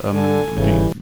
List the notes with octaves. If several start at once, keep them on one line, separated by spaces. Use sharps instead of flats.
D3 A4 G#5
G1 G#2 C#3 E3 G3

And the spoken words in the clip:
Ähm, wie